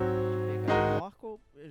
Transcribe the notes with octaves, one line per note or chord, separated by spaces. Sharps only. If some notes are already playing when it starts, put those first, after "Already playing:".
Already playing: G#2 F#3 C4 F#4 C#5
D#3 G#3 D#4 F#4 A#4